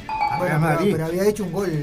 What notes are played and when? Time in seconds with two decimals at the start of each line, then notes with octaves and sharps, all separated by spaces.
0.09 A5
0.21 G#5
0.33 G#5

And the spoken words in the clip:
Real pero, Madrid pero había hecho un gol.